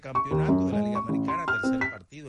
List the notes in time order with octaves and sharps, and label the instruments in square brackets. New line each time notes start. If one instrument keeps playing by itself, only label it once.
[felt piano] C#6
D#2
F#2
G#3
C#6
A1
C6
F6
C4
B6